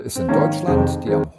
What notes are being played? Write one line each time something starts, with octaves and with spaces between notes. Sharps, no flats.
C4
G#2 D#3 A#3 C#4
F2 C3 D#3 G#3 C4
D#3 G#3 C4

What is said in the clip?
ist in Deutschland die am